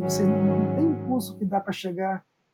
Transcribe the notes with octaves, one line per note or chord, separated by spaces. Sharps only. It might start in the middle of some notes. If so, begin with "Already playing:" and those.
Already playing: G#2 D#3 F#3 C#4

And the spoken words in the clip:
Vocês não, não têm um curso que dá para chegar